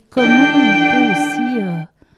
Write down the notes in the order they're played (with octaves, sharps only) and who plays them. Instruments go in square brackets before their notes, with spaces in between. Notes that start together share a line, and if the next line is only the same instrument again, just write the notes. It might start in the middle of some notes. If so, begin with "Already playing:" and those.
[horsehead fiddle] D4 G5